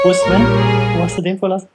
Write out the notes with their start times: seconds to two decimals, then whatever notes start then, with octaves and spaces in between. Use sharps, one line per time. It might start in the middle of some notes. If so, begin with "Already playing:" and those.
Already playing: C#5
0.24 A#1 A#2 G3 A#4
0.57 G#4